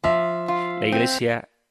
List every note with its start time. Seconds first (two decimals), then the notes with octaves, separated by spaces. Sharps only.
0.04 F3 E5
0.48 F4
0.92 C4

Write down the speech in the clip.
La Iglesia